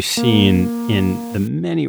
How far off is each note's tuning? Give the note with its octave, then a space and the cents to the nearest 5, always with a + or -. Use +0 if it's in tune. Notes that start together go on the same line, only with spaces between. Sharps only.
A#3 +10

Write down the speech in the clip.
seen in the many